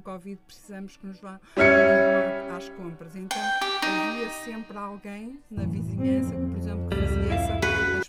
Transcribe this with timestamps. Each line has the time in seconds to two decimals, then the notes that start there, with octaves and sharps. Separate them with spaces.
1.57 G3 C#4 E5 F6 G#6 C#7
3.31 G5
3.61 G4
3.82 D#4
5.58 F#2 A2 E3
5.98 C4
6.27 F2 F3
6.92 C#2 F#2 A2 G3
7.30 E4 E5 F5
7.62 F#4 B4